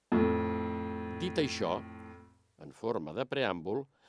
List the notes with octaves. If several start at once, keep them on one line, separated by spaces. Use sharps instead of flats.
F2 A2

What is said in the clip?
Dit això, en forma de preàmbul,